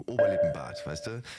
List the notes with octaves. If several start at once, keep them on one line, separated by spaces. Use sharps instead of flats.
D5